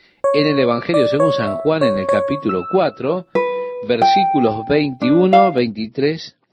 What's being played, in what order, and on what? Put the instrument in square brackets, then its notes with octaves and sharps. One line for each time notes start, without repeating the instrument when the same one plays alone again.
[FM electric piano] C#5
D6
D5
C#5
E5
C#5
C#5
E6
[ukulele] B4
G5
D4
F5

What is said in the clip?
en el Evangelio según San Juan en el capítulo 4, versículos 21, 23